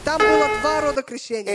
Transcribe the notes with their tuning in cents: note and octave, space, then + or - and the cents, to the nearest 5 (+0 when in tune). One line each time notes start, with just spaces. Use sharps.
G#4 +45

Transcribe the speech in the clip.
там было два рода крещения.